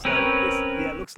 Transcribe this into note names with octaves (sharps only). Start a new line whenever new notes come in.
C4 C#4 A#4 B4 C#5